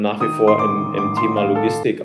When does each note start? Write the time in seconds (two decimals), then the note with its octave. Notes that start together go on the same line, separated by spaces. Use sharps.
0.20 D#3 D#6
0.46 A1 C6
0.59 D6
0.72 D#3
0.97 A1 D6
1.17 C6
1.23 A1
1.37 F5
1.49 A1
1.55 A4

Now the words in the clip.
nach wie vor im, im, Thema Logistik